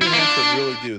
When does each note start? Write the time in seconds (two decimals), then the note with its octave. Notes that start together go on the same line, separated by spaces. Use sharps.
0.01 E4
0.07 F4
0.13 A#3
0.19 D4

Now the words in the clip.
New Hampshire really do.